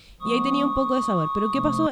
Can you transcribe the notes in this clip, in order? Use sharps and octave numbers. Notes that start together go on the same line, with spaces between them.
F3 G#3 B3 C#6 D#6
C3 F3 A3